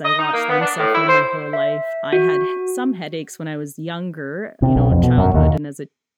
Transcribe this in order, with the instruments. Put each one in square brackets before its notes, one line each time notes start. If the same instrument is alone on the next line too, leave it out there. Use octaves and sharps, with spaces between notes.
[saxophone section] D#5
D#4
A#3
B3
D4
A2
E4
C5
[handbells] E5
F#4
[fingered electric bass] C3
B1
F2
B2
F#2
D#2